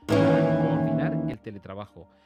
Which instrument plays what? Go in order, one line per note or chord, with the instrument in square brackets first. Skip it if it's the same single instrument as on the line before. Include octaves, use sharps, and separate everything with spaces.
[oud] D#2 E3 C#4